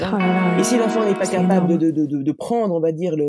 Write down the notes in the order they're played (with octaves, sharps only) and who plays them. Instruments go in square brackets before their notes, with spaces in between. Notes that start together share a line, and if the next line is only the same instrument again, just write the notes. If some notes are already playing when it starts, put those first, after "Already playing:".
[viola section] G#3 A#3 E4 [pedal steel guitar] F#4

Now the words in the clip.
hein. Oh là là. ouais. Et si l'enfant n'est pas capable de, de, de, de prendre, on va dire, le,